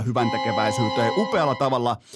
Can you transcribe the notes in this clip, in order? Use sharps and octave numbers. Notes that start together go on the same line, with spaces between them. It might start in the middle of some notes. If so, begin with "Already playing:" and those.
C4 G#5 B5 C6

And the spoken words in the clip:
hyvän tekeväisyyteen upealla tavalla